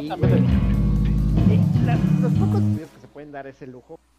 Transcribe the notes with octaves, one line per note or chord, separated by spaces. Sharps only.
B2 F#3 C4
G#1 D#2 B2 G3
G#2 D3 F3 G3
A#2 D#3
D3 E3 F#3 G3
G#2